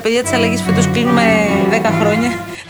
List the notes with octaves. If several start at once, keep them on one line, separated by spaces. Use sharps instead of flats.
G2 D3 F#3 E4
F#2 D3 F3 F#4
D#2 C#3 F#3 G4
F2 C#3 E3 G3 F#4
G#2 E3 G3 F4